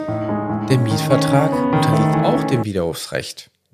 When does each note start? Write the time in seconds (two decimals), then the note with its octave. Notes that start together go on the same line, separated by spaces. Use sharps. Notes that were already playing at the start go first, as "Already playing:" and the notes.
Already playing: D#4
0.08 A2
0.29 G#3
0.49 A2
0.70 C#4
0.91 D#3
1.10 C#4
1.32 C#3
1.52 B3
1.73 D#3
1.92 A3
2.13 E3
2.34 C#4